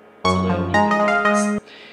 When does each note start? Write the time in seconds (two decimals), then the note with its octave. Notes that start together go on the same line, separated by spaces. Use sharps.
0.24 F#2 C#6
0.49 F3
0.74 G#3 A#5
0.91 D#5
0.99 G#3
1.08 F5
1.25 G#3 D#5